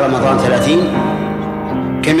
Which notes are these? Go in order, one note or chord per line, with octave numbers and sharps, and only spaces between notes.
G1 G2 D#3 A#4
C5
D5
G#1 G#2 D#3 G3 A#3 G4
F2 C3 G3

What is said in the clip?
رمضان ثلاثين كم